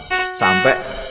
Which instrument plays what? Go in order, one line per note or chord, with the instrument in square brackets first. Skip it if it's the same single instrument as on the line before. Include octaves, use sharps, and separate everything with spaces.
[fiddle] F#4
F#4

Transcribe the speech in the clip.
sampai